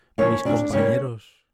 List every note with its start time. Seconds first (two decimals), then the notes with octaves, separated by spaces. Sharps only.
0.18 D3 F3 A#3 C#4 C#5
0.45 D2 D4 D5
0.73 C#3 G3 A#3 C#4 C#5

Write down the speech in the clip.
mis compañeros.